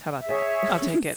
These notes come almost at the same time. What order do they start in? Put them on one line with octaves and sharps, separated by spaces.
E5 G#4 C#5